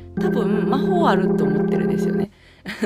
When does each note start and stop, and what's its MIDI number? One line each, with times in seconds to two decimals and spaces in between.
0.17 2.24 53
0.17 2.24 56
0.17 2.24 67